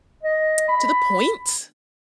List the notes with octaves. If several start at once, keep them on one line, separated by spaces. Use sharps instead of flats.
D#5
B5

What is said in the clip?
To the point,